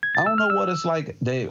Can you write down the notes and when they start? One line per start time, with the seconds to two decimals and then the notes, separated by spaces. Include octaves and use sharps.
0.03 G#6
0.15 A6
0.26 E6
0.38 F6
0.50 E6